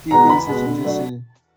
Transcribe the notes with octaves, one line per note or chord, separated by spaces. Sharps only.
B2 G#3 B3 A#5
E2 B5
B2 G#3 B3
D3
F#3 A3 D4